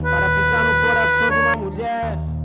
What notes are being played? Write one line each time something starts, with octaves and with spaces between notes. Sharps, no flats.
B4
C#5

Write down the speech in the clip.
Para pisar no coração de uma mulher,